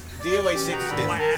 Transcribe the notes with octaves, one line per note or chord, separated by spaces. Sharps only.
D5
E3 C#4 G4
F#4 G#4 B4 F#5 G5 A#5
G#2 D#3 D4 D5 B5 E6
A#4 A5 A#5